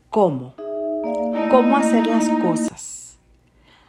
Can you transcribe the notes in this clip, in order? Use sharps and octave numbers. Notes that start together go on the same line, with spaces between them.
D#4 G#4 E5
A#3 D5 F5
A3 A#3 D#4 E4